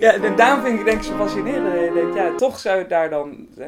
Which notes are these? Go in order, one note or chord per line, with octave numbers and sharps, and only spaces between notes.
D#3 G3 B3 D4 D#4
D3 G#3 C4 D#4
D4 F4
F3 C4 F4 G#4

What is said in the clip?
Ja, en daarom vind ik denk ik zo fascinerend. Dat je denkt, ja, toch zou daar dan,